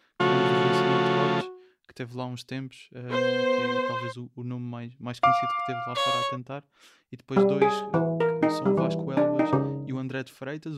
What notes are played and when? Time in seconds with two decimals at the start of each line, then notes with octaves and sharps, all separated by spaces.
0.20 C#3 F3 A3 F#4
3.10 B3 C5
5.23 F5 D6
5.95 C#5
7.36 G3
7.62 G#4
7.94 E3
8.20 A#4
8.43 D#4
8.66 G3
8.77 E3
9.17 D4
9.39 D#4
9.53 C#3